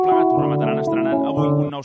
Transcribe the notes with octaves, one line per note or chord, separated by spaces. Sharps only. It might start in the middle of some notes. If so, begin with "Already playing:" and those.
Already playing: F#4
E4
D3
A3
E4
C#4
D3